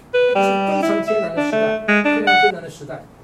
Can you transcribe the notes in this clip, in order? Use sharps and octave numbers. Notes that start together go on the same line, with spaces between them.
B4
G3
E4
E5
D4
A3
G#3
D4
F#5